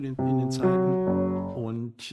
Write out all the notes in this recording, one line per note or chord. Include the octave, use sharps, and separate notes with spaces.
C3
F#3
F#1